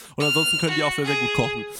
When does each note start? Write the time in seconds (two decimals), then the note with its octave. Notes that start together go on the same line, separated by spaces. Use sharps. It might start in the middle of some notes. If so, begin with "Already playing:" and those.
0.20 F6
0.70 F#4
1.04 G#4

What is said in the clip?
Und ansonsten können die auch sehr, sehr gut kochen.